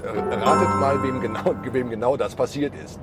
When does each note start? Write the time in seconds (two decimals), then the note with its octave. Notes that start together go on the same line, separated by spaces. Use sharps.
0.15 G3 F#4 A4
0.46 G2 C5 A#5 C6 E6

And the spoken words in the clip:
ratet mal, wem genau, wem genau das passiert ist.